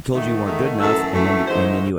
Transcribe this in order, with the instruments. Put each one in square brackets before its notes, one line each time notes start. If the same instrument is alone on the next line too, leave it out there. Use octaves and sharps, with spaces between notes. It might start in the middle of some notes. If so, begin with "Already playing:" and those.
[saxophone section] G#2 D#3 A3
G#2 D#3 A3
F#2 E3 A3 A4
F#2 E3 A3
G#2 E3 G#3 C5